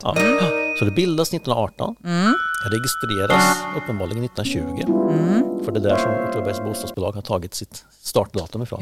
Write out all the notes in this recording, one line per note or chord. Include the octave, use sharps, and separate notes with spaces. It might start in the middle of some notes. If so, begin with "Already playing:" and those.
D#4 A#4 D5 D#5 D#7
E6 F#6
D3 F#3 C#4 D4 F#4 D#6 C7 G7
B3 C#4
G3 G#3 B3 D4 E4 F4
A#3 C5 C#5 E5 F5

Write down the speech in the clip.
Ja. Mm. Så det bildas 1918, Mm. registreras uppenbarligen 1920. Mm. För det är där som Åtvidabergs bostadsbolag har tagit sitt startdatum ifrån.